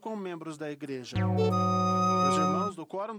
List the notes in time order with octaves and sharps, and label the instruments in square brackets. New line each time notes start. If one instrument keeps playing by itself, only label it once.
[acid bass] G#2 [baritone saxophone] F#3
[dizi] A4
D#6